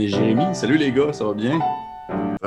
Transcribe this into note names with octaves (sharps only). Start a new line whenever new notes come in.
C2 C3 F#3 B4 D5
D5 F#5
B5
F#5 A5
A1 G2 F#3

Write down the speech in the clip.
et Jérémy. Salut les gars, ça va bien? Ça